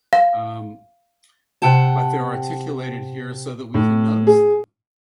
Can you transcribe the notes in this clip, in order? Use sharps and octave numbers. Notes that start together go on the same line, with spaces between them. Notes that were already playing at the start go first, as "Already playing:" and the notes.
F5
C3 F#5 G5 A5
A2
G#4